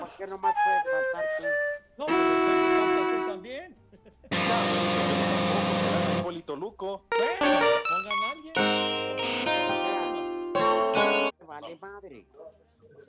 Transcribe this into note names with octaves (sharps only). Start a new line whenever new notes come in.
A5
G#5
C5
D#5
D5
E4 F#4
G2 F3
A#4
D4 C#5 G5
A#4 D5
E6
C#6
G#2 C4 A#4 F#5
B3 A#4
D#4 F4
G4
A3 C4 C#5
G#3 B3 C#4 D4